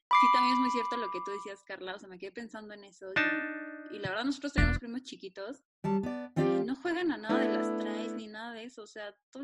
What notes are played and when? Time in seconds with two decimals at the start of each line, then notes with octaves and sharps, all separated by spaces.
0.11 B5 D6 C7
3.16 D4 D#4 A5
4.58 E1 D4 F4
5.84 F#3 G3 A5
6.03 B3 D5
6.36 F3 C4 F4 G4 D5 F5
7.29 A3 B3 D4 E4